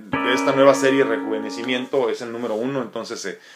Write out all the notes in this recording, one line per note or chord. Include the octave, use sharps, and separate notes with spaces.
C#4 A#4 B4 D5 E5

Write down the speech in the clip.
de esta nueva serie Rejuvenecimiento, es el número uno, entonces eh,